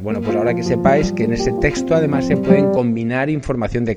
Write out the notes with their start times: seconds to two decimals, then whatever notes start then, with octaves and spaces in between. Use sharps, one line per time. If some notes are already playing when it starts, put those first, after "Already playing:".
0.10 A#3
0.29 F4
0.48 F3
0.66 F3
0.84 G3
1.03 G3
1.21 A#3
1.39 G4
1.58 F4
1.76 C4
1.95 F3
2.13 C4
2.32 G3
2.50 G3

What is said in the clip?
Bueno, pues ahora que sepáis que en ese texto además se pueden combinar información de